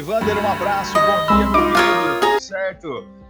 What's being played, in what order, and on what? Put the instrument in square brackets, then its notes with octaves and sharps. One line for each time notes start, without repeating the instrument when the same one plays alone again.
[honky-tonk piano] D2 G2
[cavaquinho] D#5
[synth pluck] C2 G#3 E6 [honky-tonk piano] B5 C6
[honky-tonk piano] D#4 F4 [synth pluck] D6
[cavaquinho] F4 A#4 C#5 [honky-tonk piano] D#6 F6
[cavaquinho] G#4 A#5